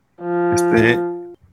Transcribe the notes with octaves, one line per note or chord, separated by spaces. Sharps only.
F3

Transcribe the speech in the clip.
este,